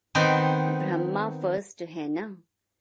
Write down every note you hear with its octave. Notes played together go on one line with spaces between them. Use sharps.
D#3 B3 C4 D#4